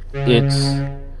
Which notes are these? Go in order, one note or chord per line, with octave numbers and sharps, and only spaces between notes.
C#3